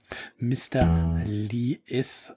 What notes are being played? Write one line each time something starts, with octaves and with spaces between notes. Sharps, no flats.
E2